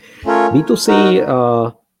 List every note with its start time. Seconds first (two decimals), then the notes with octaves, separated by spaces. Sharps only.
0.25 A3 C#4 F4 A#4 C#5
0.87 D#4 F#4 A#4